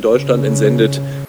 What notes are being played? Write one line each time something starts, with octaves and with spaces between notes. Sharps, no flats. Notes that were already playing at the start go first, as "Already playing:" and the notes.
C#3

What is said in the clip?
Deutschland entsendet